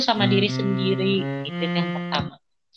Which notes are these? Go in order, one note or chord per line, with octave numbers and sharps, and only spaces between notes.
B2
C3
C#3
F3